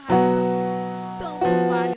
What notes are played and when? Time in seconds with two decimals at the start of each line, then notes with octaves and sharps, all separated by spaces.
0.08 B2 F#3 B3 F#4
1.41 F3 B3 F#4